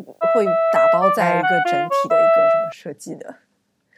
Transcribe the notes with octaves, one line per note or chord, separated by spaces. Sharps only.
E5
E5
E5
D5
F3
F#5
F4
C#5
E5